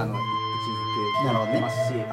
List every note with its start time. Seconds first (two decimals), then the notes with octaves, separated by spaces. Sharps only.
0.15 A2 C6
1.14 A2 E5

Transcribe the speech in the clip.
あのい位置づけでなるほどね。出ますし、うん。